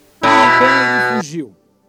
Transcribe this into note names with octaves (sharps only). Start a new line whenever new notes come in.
A2 E4
B2
B2